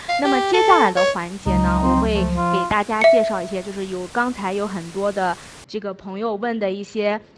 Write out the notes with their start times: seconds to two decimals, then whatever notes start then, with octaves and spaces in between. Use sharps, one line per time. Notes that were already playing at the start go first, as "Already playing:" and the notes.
0.09 F5
0.24 G4
0.54 A4
0.97 C#5
1.46 C#2 F#3 D#4
1.82 C4
2.14 F3 A3
2.37 F4
3.01 E5 C#7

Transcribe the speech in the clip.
那么接下来的环节呢，我会给大家介绍一些，就是有刚才有很多的这个朋友问的一些。